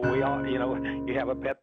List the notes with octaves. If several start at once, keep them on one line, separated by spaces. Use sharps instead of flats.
C#2 A#2 C5 F#6 G6 E7